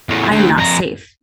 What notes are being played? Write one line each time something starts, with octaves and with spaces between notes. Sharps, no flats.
E2 A2
D2
F2 A#5